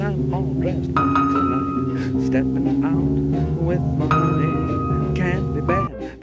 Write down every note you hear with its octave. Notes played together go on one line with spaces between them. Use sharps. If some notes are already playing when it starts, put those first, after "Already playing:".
Already playing: D2
C3
F2
C#3 D#6
D#6
F#2 E6
C3
C2
C#3
D2
D#2
F1
D#3 D#6
D#2
D2
E1
A#2 D6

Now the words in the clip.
I'm all dressed up tonight. Stepping out with my honey can't be bad